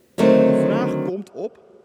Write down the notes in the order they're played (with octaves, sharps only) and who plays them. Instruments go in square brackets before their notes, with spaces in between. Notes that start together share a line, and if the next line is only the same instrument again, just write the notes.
[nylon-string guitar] D3 D#3 F#3 A3 C4